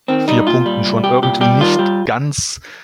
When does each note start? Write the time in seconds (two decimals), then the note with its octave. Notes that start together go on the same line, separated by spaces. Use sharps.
0.08 D#3 C4
0.28 G3 D#4
0.47 A#2 F4
0.66 G3
0.85 C2
1.03 C2 G4
1.22 A#2 G4
1.41 G3 G4
1.61 D#3 F4
1.79 G3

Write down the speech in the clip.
vier Punkten schon irgendwie nicht ganz